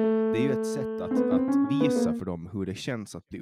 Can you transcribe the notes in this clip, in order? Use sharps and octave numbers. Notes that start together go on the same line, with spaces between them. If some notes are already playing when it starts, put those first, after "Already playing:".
Already playing: A3
C4
B3
C4
C#4
C#4
B3
A#3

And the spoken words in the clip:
Det är ju ett sätt att, att visa för dem hur det känns att bli